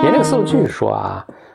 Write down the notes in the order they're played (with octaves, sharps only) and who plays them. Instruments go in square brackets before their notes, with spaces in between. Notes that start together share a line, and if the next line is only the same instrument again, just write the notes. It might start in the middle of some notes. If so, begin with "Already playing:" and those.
Already playing: [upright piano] C4 [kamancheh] D#4
[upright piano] D#3
D#3